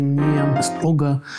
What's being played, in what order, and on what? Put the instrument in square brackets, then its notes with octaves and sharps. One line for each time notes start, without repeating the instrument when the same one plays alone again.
[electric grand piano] F3 C4 D#4 G4
[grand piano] D#5
F5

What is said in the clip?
не строго